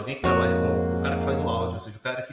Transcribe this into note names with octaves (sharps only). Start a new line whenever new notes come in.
F2 G#2 A#3 F#4 C#5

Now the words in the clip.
alguém que trabalha com o, cara que faz o áudio, ou seja, o cara que